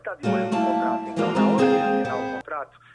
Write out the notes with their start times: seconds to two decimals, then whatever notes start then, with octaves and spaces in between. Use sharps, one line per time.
0.23 F#3 G3 A3 F4 F#4
0.52 A3 A#3 E4 A5
1.16 E3 F3 G#3 A#3 F4 F#4
1.35 E3 G#3 C4 D5 A#5
1.58 A#3 C4 G#4 C5 D5 G5
2.05 B3 C5